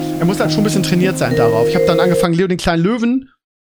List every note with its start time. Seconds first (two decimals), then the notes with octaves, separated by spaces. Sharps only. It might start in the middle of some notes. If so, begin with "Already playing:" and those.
Already playing: D#3 C4 D#4 F4
0.16 D#3
0.45 D#3
0.73 C4
1.02 C4
1.31 D#3 A#4
1.59 F4
1.74 C5
1.88 F4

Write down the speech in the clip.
er muss halt schon ein bisschen trainiert sein darauf. Ich habe dann angefangen, Leo den kleinen Löwen